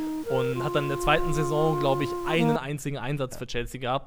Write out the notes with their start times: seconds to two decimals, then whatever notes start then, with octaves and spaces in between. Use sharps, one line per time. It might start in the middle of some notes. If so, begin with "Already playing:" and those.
Already playing: D#4
0.25 A#4
0.55 F4
2.37 A#3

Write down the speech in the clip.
Und hat dann in der zweiten Saison, glaube ich, einen einzigen Einsatz für Chelsea gehabt.